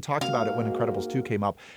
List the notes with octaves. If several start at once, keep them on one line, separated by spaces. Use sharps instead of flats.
G#2 A#3 F#4 F5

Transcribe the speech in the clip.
talked about it when Incredibles two came up